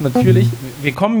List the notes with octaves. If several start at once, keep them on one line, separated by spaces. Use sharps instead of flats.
B3
B2
A#2